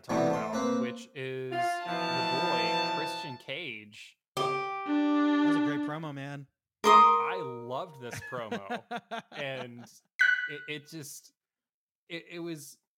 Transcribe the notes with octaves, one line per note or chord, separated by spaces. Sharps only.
C3 E3 G3 A3 B3
A3 C6
A#3 C4 B4
F4
B2 E3 F3 A5
G4
D4
A#4 C6 D#6
F#6 B6